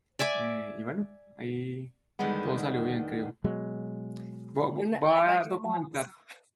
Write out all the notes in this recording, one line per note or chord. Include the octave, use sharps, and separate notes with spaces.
D5 E5 G#5 D6
E2 D3 D#3 G3 G#3 B3
B2 F#3 G#3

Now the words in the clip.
Eh, y bueno, ahí todo salió bien, creo. Voy, a documentar.